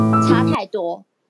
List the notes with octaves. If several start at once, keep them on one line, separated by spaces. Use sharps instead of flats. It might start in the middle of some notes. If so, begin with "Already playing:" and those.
Already playing: A2 E3 D6
E6
E3